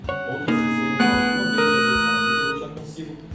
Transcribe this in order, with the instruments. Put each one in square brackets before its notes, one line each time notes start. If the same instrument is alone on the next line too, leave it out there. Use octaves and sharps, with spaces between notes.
[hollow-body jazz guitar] C#5 [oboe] F#5
[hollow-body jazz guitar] A#3 D#4 A#4 [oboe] G#4
[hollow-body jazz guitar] A3 B4 F#5 [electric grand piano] B3 [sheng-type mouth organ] F#6
[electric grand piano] A#4 [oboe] D#6